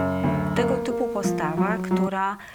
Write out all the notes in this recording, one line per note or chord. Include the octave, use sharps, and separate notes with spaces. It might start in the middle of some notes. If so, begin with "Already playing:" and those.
Already playing: F#2 C#3
D2
A#3
A#3
F3
F#3
F#3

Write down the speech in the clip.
tego typu postawa, która